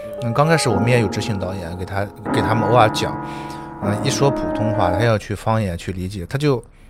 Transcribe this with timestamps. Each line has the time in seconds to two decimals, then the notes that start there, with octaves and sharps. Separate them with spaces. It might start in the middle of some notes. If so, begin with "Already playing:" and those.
Already playing: C#5 D5
0.18 G#4
0.44 G#4
0.69 F1 E2 C3 F3 A#3
2.26 F1 F2 D3 E4
3.82 A1 A2 F3 G#3 D#4
4.02 D4
4.22 D#4
4.42 D#4
4.52 C#4
4.61 D4
4.74 D4
4.80 C#4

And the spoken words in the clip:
嗯，刚开始我们也有执行导演给他给他们偶尔讲，嗯，一说普通话，他要去方言去理解，他就